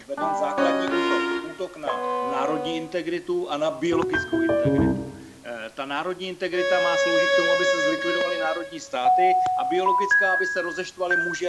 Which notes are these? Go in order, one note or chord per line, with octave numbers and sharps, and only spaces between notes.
G3 D4
C#4 F#4 D#5
F4 A#4
B3 C#5 C6
F#4
G6
E4
D5
C#3
C2
C#5
C#5
F#5
B5
G#6
G6